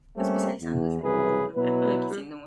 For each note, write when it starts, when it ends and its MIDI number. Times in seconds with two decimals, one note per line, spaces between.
0.17 0.51 55
0.17 0.51 57
0.17 0.51 58
0.17 0.51 60
0.17 0.51 61
0.17 0.51 67
0.61 1.02 40
1.02 1.46 36
1.02 1.46 42
1.02 1.46 49
1.02 1.46 52
1.02 1.46 68
1.02 1.46 71
1.55 2.11 47
1.55 2.11 54
1.55 2.11 64
1.55 2.11 71